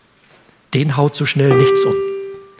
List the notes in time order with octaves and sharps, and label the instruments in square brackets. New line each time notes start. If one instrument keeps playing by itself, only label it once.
[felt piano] G4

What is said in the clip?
Den haut so schnell nichts um.